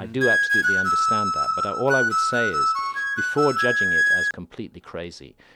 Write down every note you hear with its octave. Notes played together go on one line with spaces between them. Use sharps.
G#6
G#6
F#6
E6
F#6
E6
F#6
E6
C#6
G#6
F#6
E6
G#6